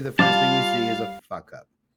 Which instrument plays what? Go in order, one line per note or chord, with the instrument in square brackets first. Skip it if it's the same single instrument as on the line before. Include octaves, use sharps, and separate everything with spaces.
[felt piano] G3 D6 [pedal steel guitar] F4 A5 [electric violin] F5